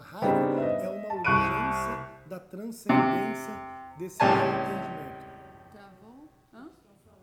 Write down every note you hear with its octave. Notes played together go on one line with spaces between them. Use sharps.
C#3 G3 B3 C4 D4 D#4
D#5 E5
A5
C2 C#6 F#6 D7 D#7
C3
C#2 A2 C3 G3 G#5 A5